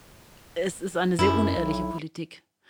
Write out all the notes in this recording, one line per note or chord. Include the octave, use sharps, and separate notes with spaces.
F#2 E4
B1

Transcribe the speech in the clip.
Es ist eine sehr unehrliche Politik